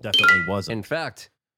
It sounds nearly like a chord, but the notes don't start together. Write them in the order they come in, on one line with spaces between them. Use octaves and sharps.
G7 D#7 F6 B6